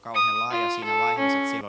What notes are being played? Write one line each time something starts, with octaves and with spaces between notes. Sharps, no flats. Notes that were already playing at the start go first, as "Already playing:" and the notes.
D#6
F4
A4
C#4